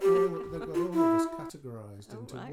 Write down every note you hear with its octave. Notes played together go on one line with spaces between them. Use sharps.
G4
F4
E4